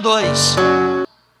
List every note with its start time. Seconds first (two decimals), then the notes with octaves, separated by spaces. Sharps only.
0.21 F#1 D5
0.57 F#3 C#4 F#4